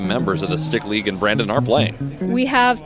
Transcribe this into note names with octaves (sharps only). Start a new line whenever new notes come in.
F#3
E3
D#3
D#3
C#3
B2
A2
C#3
F#3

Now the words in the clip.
members of the Stick League in Brandon are playing. We have